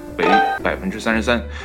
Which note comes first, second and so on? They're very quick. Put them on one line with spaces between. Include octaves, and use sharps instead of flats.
A4 D#5 F#5 G5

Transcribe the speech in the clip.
为百分之三十三。